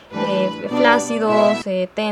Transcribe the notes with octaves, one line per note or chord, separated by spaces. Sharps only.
A2 E3 G3 D4 B4
B2 G3 B3 D4 D5
B2 A3 E4 E5